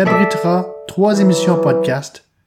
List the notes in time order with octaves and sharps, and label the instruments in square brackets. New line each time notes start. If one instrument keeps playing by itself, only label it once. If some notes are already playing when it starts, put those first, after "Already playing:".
[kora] A4 D5 E5
[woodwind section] E3 F#3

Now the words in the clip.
abritera trois émissions podcast